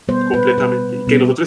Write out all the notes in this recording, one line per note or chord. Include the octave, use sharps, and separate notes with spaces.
B2 G3 B3 C5
B4
B2 G3 B3 B4
B2 G3 B3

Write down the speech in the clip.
completamente. Y que nosotros